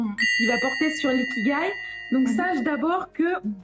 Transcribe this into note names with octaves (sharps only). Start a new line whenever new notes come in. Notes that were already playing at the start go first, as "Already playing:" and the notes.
A#6 B6 F7